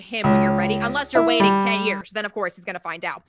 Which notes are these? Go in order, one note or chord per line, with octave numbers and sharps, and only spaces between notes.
C#2
E4
G3